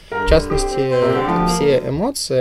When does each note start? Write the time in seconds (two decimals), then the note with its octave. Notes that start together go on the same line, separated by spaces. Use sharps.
0.12 G2 A#4
0.31 D3
0.50 C4 G4
0.70 C4
0.89 C4
1.02 C3
1.09 G4
1.15 D3
1.27 D2 F3
1.47 A#3
1.66 D2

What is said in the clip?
Частности, все эмоции—